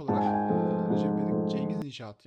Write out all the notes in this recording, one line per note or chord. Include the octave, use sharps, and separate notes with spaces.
G#2 A5
G#5
G5
G#5
F3 A3
G#2
F3 A3